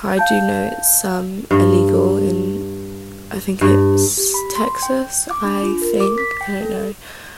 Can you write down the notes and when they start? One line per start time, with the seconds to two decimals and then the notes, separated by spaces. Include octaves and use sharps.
0.17 F5 A5 G6
1.51 G2
3.61 G2
4.17 G4
4.34 B5
4.55 C6
4.82 G5
5.31 D6
5.45 D4
5.63 F4
5.82 A#4
6.00 D6
6.18 B6
6.41 G5
6.61 A4